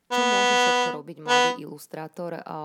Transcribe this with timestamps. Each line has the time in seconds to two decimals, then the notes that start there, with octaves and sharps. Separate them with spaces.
0.12 B3
1.28 B3